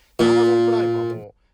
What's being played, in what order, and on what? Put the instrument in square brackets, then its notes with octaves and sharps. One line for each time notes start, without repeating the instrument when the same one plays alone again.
[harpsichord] A#2